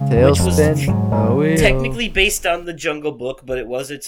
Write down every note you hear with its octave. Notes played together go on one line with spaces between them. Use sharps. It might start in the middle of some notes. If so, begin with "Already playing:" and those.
Already playing: C#3 G#3
F2
F2
C#3
G#2 F#3
G#2
F#3